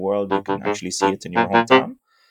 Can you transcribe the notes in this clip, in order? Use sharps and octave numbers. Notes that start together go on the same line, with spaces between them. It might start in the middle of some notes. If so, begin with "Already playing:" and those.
G2
G2
G#2
G2
A#2
A#2
C3